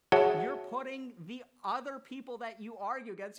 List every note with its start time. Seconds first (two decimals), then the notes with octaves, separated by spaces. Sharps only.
0.12 F#4 G#4 C#5 E5 F#5 A5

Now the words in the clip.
You're putting the other people that you argue against.